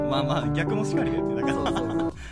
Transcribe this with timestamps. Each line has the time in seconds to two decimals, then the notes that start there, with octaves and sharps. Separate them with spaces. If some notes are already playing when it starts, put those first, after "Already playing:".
Already playing: D3 G3 D4
0.17 D3
0.43 D3
0.67 G3
0.93 E3
1.18 G3
1.42 C#4
1.68 E3
1.94 E3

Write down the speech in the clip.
まあまあ、逆もしかりだよね。だから。そうそうそう。